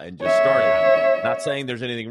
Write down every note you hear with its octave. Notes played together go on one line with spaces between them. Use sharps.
C#5 E5